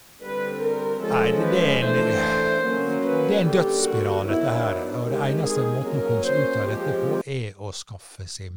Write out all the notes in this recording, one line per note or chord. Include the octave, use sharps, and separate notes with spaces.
D3 G3 C4 B4
A#4
F3 G#3 C#4 A4
B4
E3 A3 D4 C5
F#3 A#3 C#4
B4
D3 G3 A#3 G4
F#4
D#3 F#3 B3 D4 E4
D#3 G#3 C4 G4
G#4
F#3 A#3 C#4 A#4
C5
F3 G#3 C4 G4